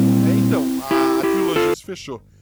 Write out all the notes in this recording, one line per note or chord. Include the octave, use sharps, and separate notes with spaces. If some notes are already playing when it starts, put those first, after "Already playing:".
Already playing: A#2 G3 C4 E4
E4 G4
E4 G4
F4 A4